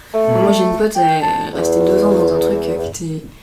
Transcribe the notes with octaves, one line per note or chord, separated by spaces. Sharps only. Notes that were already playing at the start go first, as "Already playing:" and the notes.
A3
G5
A5
E2
E2